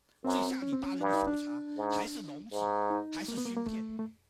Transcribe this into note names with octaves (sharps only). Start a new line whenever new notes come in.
F#2 C4
C#4
C4
C#4
G2 D4
D#4
D4
G#2
G#2
D#4
A#3
B3
A#3
A#3
A3
A3